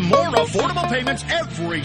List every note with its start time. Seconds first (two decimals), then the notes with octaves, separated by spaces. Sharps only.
0.13 C#5
0.37 A#4
0.59 C#4
0.84 F4
1.07 F4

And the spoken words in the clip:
more affordable payments every